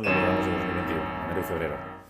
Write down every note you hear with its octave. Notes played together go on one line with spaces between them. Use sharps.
G#1 F#2 D#3 C#5 D#7 E7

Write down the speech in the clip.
en lo que llevamos de 2021, en enero y febrero.